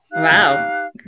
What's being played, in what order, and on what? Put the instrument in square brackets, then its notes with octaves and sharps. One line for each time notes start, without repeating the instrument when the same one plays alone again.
[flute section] D#4 G4 F5 F#6